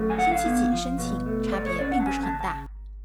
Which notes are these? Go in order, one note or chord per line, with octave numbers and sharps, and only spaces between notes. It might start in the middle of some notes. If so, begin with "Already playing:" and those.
Already playing: F#2 A3
G#5
D3 F#5
F5
B3
F3
B2
A3
B2 D5
C#5
C#4 D5
F#5
A5
F2 G#5
A5
C#3
A5